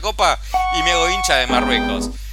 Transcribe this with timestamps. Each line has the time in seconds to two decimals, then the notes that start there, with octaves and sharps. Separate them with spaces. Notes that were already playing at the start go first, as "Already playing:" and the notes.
0.54 F#5 C#6
1.49 C3 G#3 B3 G5